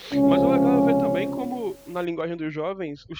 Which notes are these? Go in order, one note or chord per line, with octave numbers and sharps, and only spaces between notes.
C#2 C3 F3 C#4